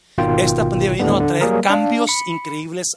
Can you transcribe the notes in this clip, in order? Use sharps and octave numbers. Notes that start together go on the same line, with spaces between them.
G#1 B2 D#3 F4 G5
D#2 A2 D3 G3 B3
D3
F#3 G3 A#3 G#4 A#4
D4 F5
B5 C#7